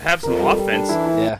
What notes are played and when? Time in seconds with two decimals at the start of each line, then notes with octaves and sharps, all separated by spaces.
0.23 F2 A#4
0.40 G3
0.45 A4
0.56 G3
0.72 D4
0.89 E3 E4
1.06 E4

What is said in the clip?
have some offense. Yeah.